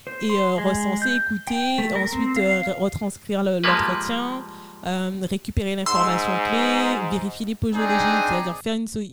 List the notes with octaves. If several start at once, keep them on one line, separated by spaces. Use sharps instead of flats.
C5
C6
G#3
G6
G5
A3
A#4
C4
F5
F3 G3 G#3 A#3 B4
G#2 C6 E6
C4 D4 D#4 G#4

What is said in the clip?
Et euh, recenser, écouter, ensuite euh, re- retranscrire le- l'entretien, euh, récupérer l'information clé, vérifier les posologies, c'est-à-dire faire une,